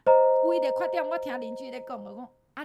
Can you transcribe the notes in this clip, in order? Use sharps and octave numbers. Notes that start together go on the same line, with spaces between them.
C5 D#5 A#5